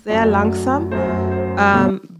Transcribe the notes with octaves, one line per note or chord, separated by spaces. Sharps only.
F#2 F#3 A3 D5
F#2 F#3 A3 C5
C5
B2 A3 D4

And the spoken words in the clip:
sehr langsam, ähm,